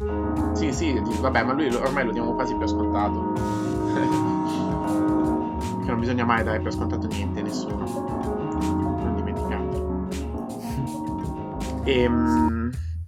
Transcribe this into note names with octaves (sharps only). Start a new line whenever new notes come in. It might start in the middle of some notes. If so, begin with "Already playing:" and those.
Already playing: G#3
G#2
A#1
A#1
G#3
C#3
D#4
C#2
G#3
A#2
A#1
A#1
F#3
F#2
D#4
F#1
D#4
G#3
G#2
G#2
A#3
F#3
G#2
G#2
F#3
C#3
D#4
F#2
D#3
F#2
F#1
F#1
D#3
G#2
F#3
A#1
A#3
F#3
F#2
F#2
C#4
F#3
F#2
F#2
D#3
F#2
G#1
G#1
D#3
F#2
G#1
G#1
F#3
A#2
C#4
A#1
G#3
D#3
F#2
F#2
C#3
F#2
A#3
F#1
F#3
C#3
C#4
F#2
G#3
A#2
A#1
A#1
A#3
D#3
C#4
F#2
D#3
G#2
G#1
G#1
A#3
D#3
D#4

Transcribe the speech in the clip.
sì sì vabbè ma lui ormai lo diamo quasi per scontato che non bisogna mai dare per scontato niente, nessuno. Non dimenticartelo. e, um,